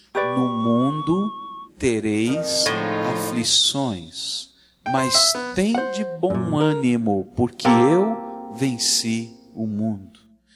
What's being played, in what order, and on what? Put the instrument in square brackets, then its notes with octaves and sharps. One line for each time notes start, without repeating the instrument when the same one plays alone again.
[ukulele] G4 B4 D5 [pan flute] C#6
[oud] F2 D#3
[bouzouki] A2 [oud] D3 G#3 [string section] F3 D#4 F4
[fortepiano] G5
C5
E5
B3
[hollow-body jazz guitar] C5 F#5
F#2 A#2
A#4
[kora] A#3 C4 G4 A4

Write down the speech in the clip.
No mundo tereis aflições, mas tem de bom ânimo, porque eu venci o mundo.